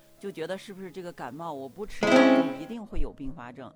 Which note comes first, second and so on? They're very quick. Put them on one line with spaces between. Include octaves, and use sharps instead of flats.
G#3 E4 C4 C#4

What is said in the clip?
就觉得是不是这个感冒我不吃药就一定会有并发症？